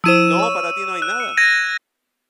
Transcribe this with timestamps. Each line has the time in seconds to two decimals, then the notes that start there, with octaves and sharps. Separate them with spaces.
0.04 F3 E4 C5 E6 D#7 E7
0.39 C#5 C#6
1.02 F#6
1.20 C#7
1.37 G#6 A#6 D#7